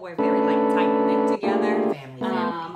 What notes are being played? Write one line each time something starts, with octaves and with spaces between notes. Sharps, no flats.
A3 C#4 D4 A4 B4
A3 A#3 D4 F4 G4 G#4
A3 B3